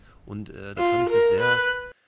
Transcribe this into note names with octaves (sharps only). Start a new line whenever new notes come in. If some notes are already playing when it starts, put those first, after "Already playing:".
F4
A#4
B4